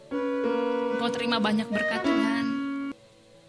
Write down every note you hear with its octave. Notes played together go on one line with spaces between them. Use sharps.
C#4 B4
A#3
D#5
F#4
C#4 E4